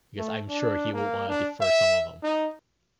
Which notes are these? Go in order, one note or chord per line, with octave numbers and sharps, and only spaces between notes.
A3
D4
A#3
D4
E5
D#4